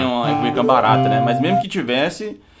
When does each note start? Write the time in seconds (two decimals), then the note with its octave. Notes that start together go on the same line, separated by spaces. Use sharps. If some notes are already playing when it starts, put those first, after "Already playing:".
0.24 D3 G5
0.54 G4
0.62 A4
0.70 C5
0.78 D5
0.86 C3 F5
1.47 F5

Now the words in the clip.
Não tinha uma webcam barata, né? Mas mesmo que tivesse,